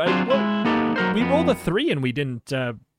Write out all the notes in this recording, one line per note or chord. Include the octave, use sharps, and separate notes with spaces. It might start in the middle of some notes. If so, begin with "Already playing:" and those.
F#3 C4 D4 F4 G#4 C5
G#3 E4
A#3 B3 D#4 G4 A4
F#3 A#4 C5
F2 B3